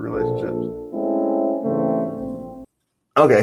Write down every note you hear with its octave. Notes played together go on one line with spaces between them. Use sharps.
A#1 A4
G#3 A3 C4 C#4 E4
G#2 C#3 E3 G3 A3 C4
A#1 C4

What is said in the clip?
relationships. Okay,